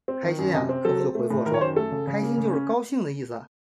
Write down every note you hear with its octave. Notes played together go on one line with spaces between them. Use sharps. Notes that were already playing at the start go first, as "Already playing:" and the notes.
C4
D#3
F#2
C3 D#5
C4
F#3 A4
C4
A3
A2
D#3 A#4
C#5
F#2 C5
A3 A4
C#3
C#3
A#3
C#3
C#4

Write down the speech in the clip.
开心呀，客服就回复我说：“开心就是高兴的意思。”